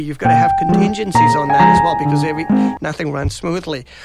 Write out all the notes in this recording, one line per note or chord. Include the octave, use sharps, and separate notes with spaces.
A#2 G5
F3 G#3
A#2 A#5
G#5
F3 G#3 A#5
D3
G#3 C4